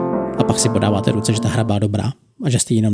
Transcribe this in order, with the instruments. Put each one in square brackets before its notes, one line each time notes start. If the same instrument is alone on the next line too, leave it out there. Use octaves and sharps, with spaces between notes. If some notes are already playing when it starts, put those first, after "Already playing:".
Already playing: [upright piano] C3 F3 A3
C2
A3
A#2
A3
A3
A#2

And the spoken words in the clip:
A pak si podáváte ruce, že ta hra byla dobrá a že jste ji jenom